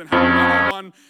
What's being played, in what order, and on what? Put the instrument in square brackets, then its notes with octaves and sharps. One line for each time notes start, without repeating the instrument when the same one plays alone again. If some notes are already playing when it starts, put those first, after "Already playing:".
[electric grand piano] F2 F3 [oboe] C#4